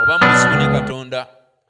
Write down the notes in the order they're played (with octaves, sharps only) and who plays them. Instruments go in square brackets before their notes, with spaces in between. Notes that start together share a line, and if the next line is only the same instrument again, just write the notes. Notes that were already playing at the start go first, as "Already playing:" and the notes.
Already playing: [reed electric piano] F6
[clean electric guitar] B2 F#3 B3 D4
C#2